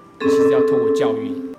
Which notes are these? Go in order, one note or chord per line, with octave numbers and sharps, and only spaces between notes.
C4 C#4 G#4 A4